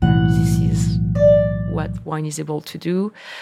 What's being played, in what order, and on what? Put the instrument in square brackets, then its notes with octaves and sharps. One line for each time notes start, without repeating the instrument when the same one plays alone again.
[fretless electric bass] B1 A2 E3 [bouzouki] F#5
[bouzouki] D5